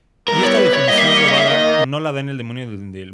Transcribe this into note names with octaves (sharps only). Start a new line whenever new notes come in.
G3 B3 E4 G4 A#4
C#5
B4
C#5
G3 A#3 D#4 G4 D#5
E5
D#5
C#5
D#5
E5
D#3 A#3 D#4 D#5